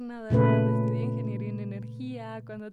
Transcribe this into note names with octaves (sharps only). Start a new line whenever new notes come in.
A#2 C#3 A3 B4